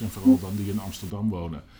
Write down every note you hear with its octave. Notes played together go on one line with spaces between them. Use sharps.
C4